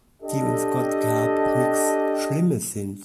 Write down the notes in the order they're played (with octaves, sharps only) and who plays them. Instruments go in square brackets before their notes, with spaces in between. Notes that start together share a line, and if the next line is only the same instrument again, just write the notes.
[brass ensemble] D4 G4 A4 D#5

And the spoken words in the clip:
die uns Gott gab, nichts Schlimmes sind.